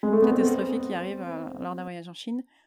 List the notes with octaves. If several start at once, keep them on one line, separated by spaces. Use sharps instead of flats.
G#3
A3
B3
C4